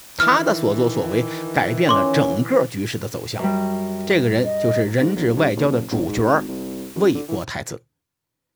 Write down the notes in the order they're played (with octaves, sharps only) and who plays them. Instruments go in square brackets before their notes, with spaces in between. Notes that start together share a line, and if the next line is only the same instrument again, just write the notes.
[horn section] D#3 E3 [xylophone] F6
[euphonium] C#4 [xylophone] C6 D6
[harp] F#2 G3
[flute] D#5
[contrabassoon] G#2
B1
G2
D#2
F#1
G1
G#2
G#1
C2
F#2
D3
E3